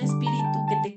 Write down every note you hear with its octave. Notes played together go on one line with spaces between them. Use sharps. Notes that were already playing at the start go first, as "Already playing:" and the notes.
Already playing: D3 G3 D4
D6
A#5
A5
G5
A5